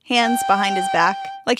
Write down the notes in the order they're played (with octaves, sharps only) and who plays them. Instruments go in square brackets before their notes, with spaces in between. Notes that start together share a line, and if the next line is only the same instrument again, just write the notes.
[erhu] G5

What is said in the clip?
hands behind his back, like